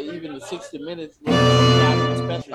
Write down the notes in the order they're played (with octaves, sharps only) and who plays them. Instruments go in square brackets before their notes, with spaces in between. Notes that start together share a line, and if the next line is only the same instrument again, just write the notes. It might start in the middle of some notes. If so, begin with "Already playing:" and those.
[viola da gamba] F2 B2 D5